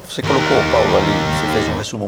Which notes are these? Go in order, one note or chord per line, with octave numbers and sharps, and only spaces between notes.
D#2 A#4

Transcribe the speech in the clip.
que você colocou, Paulo, ali. Você fez um resumo